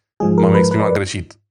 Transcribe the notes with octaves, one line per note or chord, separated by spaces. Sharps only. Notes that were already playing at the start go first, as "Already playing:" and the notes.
G#2 F3 G#3 G#4
A#4
B4
B4
D5